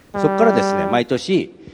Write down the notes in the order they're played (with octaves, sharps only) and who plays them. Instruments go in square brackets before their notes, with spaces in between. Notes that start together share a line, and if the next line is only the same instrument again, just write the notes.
[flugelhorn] G3